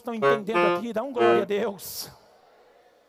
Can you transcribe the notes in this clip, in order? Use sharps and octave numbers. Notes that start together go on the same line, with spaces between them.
C#3
F3
A#2